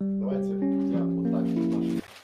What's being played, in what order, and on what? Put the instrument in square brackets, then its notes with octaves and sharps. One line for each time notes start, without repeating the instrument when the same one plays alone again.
[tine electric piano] G3
G4
C#4
F3
A#3
E4